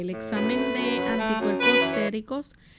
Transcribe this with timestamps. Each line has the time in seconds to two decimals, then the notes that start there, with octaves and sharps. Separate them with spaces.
0.12 A2
0.33 F#2 B4
0.55 A3
0.76 F#2
0.97 F#3
1.18 A3
1.40 F#2
1.60 F#2 B4
1.82 E3
1.92 C#5